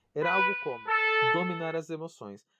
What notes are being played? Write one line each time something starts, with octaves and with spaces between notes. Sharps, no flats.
B4
A4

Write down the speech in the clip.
Era algo como: dominar as emoções.